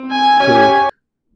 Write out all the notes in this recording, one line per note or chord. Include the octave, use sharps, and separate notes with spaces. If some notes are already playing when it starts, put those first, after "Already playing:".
Already playing: C4
G#5
C#4 G#5
G4
C#5